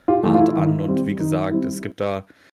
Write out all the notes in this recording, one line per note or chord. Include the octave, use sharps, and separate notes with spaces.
F4 G4
E3 A3
F4
E4
D#3
G3 C4
D#3 D#4
G3 C4 E4